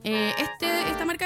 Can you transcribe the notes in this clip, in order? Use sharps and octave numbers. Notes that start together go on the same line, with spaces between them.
G#4 C5 D5 G#5 A#5
A3 A#3 D4 G4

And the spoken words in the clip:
Eh, este, esta marca